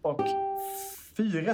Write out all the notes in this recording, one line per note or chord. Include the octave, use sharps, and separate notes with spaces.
G4